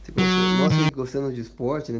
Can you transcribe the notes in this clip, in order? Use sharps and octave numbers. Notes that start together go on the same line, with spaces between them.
F#3
D#3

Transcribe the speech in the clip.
Nós que gostamos de esporte, né?